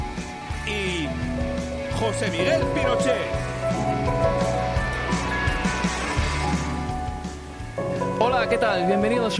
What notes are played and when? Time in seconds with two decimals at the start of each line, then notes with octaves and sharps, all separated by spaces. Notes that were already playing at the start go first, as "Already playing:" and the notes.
Already playing: F#2 F#3 B3 G#5
1.04 F#1 E2 B2 E5
1.38 C#5
1.72 C#5
2.05 C#5
2.39 G#1 F#2 C#3 F#3 C#5
2.61 B4
2.75 E5
2.84 C#5
3.06 E5
3.63 E5
3.73 F#2 C#3 G#3 F#5
3.90 E5
4.07 B4
4.20 E5
4.24 C#5
4.41 F#5
5.08 F#1 F#2 F#3 B5
5.42 C#6
5.76 C#6
6.02 C#6
6.10 B5
6.43 E2 C#3 F#3 B3 G#5
6.77 F#5
7.78 F#2 C#3 F#3 C#5
8.01 B4
8.23 C#5
8.41 C#5
8.46 E5
8.68 F#5
8.91 C#5
9.13 F#3 B4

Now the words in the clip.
y José Miguel Pinochet. Hola, ¿qué tal? Bienvenidos